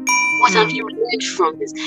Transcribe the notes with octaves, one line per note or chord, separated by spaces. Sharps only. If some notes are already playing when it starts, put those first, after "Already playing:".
B5 D7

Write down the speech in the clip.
What have you learned from this?